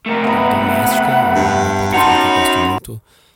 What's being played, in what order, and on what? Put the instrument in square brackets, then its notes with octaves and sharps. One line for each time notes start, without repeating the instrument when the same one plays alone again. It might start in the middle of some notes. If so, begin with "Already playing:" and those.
[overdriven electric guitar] C3 A3 [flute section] A#4
[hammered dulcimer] B3 A#5 [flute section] E5 F#5 B5
[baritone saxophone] G2
[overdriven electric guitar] C#4 F#4 [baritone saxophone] D#4 [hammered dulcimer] F#5 A5 C6 [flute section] B5